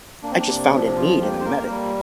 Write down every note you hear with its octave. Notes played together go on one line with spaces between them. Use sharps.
A#3 D4
C4
D4
C3
F3
D4
F2 F4
A#3 G4
C5
A#3 A#4
G3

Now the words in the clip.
I just found a need and I met it.